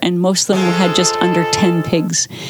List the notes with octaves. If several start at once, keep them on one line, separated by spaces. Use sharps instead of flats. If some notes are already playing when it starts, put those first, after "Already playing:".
F3 G#3 A4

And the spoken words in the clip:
and most of them had just under 10 pigs.